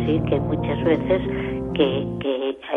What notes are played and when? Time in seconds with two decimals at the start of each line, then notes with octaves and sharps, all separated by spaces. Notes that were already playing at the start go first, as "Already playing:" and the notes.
Already playing: D#2 A#2
0.15 A#1
0.37 F3
0.59 A#3
0.81 C3
1.03 C2
1.25 G3
1.47 C4
1.69 F3
1.92 A#2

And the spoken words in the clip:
sí, que muchas veces que, que